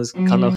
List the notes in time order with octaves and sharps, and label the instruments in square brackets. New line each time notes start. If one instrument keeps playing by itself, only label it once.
[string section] F#3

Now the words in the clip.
es kann auch